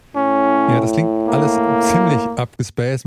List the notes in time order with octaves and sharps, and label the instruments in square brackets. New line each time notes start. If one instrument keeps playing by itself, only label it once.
[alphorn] A2 [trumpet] C#4
[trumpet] A#3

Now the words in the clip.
Ja, das klingt alles ziemlich abgespaced.